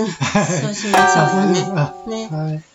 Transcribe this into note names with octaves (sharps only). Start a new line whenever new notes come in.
F#3 G4